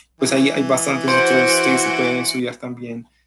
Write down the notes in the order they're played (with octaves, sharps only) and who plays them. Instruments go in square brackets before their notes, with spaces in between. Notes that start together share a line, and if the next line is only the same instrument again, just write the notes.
[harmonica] E3
[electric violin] F#4 F#5 [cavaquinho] C5 [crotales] C#7 D7 F#7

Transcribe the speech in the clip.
Pues ahí hay bastantes otros que se puede estudiar también